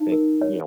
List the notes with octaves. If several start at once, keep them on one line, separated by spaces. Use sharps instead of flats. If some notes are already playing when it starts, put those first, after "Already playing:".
Already playing: D#4
A#4
C#5